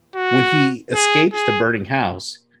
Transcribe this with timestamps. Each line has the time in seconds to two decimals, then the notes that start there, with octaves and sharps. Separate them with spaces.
0.16 F#4
0.94 G#4
1.33 G#4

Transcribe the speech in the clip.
when he escapes the burning house,